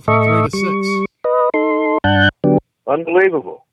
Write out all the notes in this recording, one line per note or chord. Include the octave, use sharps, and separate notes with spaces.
A2 A4 D#5 E5 C#6
G3 C#6
B4 D#5
D#4 A4 C6
G2 D4 F#5 A5 F#6 G6
D3 F#3 B3 D4 G4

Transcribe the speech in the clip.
from three to six. Unbelievable.